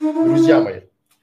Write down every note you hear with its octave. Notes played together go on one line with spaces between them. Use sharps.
D#4
E4
E4
E4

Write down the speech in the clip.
Друзья мои.